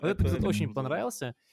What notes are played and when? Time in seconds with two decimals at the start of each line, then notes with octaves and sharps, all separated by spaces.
0.19 F#2
0.39 G#2